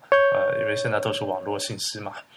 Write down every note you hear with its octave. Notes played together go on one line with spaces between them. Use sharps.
C#5 G6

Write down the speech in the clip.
呃，因为现在都是网络信息嘛，